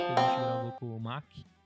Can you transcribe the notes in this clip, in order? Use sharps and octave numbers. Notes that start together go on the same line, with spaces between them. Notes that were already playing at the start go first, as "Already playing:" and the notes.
Already playing: F3
C4